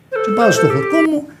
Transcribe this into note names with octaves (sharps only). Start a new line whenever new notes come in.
C5
A4
C5
A4
G4